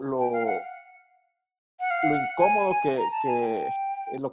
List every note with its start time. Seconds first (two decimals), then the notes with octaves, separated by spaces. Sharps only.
0.18 G5
0.33 F5
0.47 F#5
1.80 F#5
1.91 F5
2.03 F#5
2.38 G#5
2.98 A#5
3.12 A5
3.27 G#5
3.41 G5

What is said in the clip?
lo, lo incómodo que, que, eh, lo